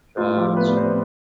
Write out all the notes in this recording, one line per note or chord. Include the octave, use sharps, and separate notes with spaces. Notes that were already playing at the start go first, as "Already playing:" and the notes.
A2 F4
F3 G3 G4
A2 B3 B4
D5
F3 C4 C5